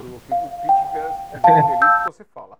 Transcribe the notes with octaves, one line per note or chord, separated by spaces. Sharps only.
F5
G5
F5 A5
E6 G6